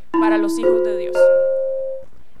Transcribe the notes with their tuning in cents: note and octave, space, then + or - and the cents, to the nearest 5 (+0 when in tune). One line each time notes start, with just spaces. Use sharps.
E4 +0 B5 +40
F#4 -35 A4 -45 C5 -10
C5 +30 D#5 +0 A#5 -40